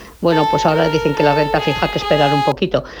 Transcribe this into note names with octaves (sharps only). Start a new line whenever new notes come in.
A4
A#4
A4
G#4
G#4